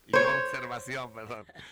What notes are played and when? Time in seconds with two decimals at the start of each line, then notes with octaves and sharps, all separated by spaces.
0.13 C5 C#5